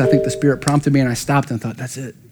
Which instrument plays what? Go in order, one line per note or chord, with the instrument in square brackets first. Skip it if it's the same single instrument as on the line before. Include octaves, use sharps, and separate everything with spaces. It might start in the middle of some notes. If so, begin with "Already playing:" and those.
[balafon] G4 A4 D#5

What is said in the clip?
I think the Spirit prompted me, and I stopped and thought, that's it.